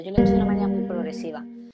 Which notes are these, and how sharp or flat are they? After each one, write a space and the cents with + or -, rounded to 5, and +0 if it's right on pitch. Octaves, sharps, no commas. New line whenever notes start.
G3 +0 A#3 +20